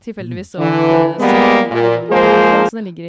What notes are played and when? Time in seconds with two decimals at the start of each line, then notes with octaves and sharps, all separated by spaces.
0.58 D3 E3
1.19 G3 G#3 A#3 B3
1.70 A#2
2.10 F3 G#3 A#3 G#4 C5